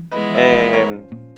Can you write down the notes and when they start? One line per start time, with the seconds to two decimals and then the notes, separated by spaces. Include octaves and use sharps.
0.11 E3 G#3 B3 E4 B4 D#5
0.35 E5
0.42 B4 D#5
0.73 A#4 C#5